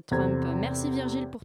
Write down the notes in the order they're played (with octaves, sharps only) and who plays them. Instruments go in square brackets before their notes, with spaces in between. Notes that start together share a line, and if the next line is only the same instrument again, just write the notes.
[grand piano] E2 C3 A4 C5 A#5 G#6